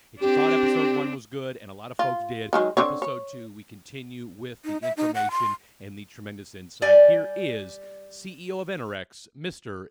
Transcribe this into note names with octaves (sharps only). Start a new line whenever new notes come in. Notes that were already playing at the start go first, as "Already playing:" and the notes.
C4 D4 G4
F4
D#3 F#3 G#3
D3 C4 C#5
C#5
D#4
E5
D#4
F#5
C6
G3 D5 G#5